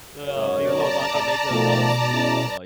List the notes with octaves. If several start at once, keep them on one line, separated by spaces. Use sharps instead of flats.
F#2 C#5
D5 A5 A#5
B2 D#3 F3 A3
G#3 C#4 E4